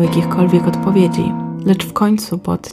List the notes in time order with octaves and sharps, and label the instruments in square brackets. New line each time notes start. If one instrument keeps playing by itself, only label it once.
[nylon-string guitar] E3 C4 [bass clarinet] A#3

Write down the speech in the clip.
jakichkolwiek odpowiedzi, lecz w końcu pod